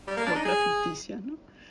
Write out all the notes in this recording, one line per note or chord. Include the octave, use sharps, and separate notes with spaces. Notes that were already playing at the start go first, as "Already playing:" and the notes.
G3
A#3
D4
D#4
G#4